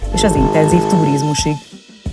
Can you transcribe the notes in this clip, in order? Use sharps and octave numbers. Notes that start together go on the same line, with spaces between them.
G#1 A5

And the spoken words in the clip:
és az intenzív turizmusig.